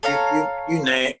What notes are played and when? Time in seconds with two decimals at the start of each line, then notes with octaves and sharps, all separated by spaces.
0.03 A4 C#5 F5 A#5